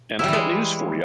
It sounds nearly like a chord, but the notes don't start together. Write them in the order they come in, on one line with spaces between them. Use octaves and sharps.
E4 G3 E3 G#3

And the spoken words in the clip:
And I got news for you.